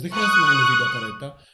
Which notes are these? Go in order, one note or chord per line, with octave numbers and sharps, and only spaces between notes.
C#6 D#6 F#6